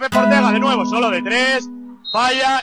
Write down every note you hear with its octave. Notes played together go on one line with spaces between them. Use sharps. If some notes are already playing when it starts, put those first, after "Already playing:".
G#3 B3 E5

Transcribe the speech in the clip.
Pep Ortega, de nuevo solo de 3, falla